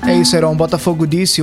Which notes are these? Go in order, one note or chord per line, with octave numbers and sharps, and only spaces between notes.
B3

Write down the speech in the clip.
É isso, Heron. O Botafogo disse